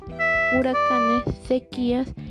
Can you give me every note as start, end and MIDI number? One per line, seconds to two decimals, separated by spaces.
0.19 0.58 76
0.74 1.18 74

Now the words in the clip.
huracanes, sequías